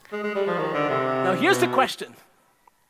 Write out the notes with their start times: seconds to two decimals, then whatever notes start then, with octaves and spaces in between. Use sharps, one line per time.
0.13 G#3
0.24 G#3
0.35 G3
0.47 F3
0.58 D#3
0.74 D3
0.89 C3
1.50 B2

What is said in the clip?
Now, here's the question